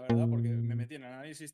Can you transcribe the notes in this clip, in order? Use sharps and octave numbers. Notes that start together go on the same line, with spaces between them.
A#2